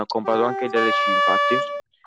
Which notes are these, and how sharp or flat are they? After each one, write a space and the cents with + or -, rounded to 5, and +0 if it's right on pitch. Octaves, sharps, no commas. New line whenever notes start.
G4 -10
D5 -30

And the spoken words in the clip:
ho comprato anche il DLC infatti